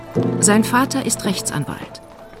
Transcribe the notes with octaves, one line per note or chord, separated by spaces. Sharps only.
B2 F3 F#3 A3 A#3 C4